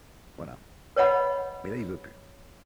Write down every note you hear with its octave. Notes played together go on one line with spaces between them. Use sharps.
B4 C#5 D#5 F#5 B5